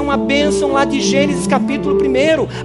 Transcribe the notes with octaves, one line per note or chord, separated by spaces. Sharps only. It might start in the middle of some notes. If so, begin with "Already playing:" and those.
Already playing: E4
A3
G3 D4
A3 E4
G3
F3 F4
G3
A3
F3
G3 G4